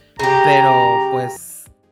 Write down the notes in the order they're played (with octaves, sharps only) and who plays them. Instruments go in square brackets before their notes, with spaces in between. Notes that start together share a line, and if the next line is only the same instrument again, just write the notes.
[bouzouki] C#3 G4 [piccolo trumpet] A#5